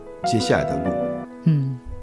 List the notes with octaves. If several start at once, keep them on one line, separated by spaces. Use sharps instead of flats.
F#3 F5
B3
D#3 E5
F#2
F#3 D5
B3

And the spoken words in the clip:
接下来的路，嗯，